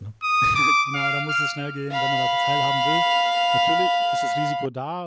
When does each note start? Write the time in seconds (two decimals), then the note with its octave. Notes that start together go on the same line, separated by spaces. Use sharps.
0.22 D#6
0.55 D6
0.94 F5
1.28 F6
1.91 F5 B5